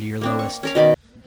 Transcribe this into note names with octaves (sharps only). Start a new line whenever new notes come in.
A#3 C4 D4
C#6
C#4 A#4 F5
B2 D#3 D5 B5